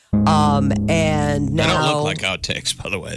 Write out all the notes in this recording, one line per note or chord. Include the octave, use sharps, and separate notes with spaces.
D1 G#2 G#3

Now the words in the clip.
Um, and They don't look like outtakes, by the way.